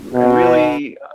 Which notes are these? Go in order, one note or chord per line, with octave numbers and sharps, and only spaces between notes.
B2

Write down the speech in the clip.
and really